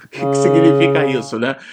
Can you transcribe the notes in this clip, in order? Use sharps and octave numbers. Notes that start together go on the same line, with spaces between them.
C#3